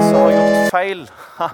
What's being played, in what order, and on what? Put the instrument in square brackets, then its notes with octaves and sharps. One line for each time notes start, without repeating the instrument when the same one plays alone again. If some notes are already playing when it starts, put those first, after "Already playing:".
Already playing: [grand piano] E3 G#3
[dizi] C#5
D5